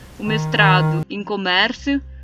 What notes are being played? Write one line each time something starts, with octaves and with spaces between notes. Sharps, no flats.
D#3
D#3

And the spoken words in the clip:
o mestrado em comércio